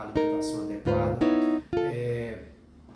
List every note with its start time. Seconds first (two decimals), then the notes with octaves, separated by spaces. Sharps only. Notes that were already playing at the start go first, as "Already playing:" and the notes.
0.16 D#4 A#4
0.85 D2 G#2 F4 B4 C5 F5
1.21 B3 D#4 E4 C#5
1.73 F4 A4